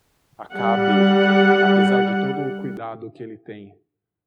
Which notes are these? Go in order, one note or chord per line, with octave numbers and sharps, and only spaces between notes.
G3 F#5